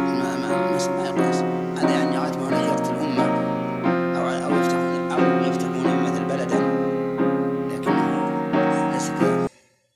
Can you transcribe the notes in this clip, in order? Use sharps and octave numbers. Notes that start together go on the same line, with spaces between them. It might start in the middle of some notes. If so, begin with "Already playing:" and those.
Already playing: C#3 F#3 C#4 F4
C#3 F#3 C#4 F4
C#3 F3 C4 D#4 F#4
C#3 F3 C4 D#4 F#4
C3 F#3 A#3 D#4
C3 F#3 A#3 D#4
F3 C4 F4
F3 C4 F4
C#3 F3 C4 F#4
C#3 F3 C4 F#4
C#3 F3 G#3 C4
C#3 F3 G#3 C4
D#3 F#3 A#3 C#4 F#4
D#3 F#3 A#3 C#4 F#4
C3 F3 G#3